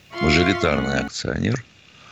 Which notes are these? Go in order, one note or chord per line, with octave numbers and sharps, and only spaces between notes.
F4 E5 F5 C6 C#6
A3 C#4 F#5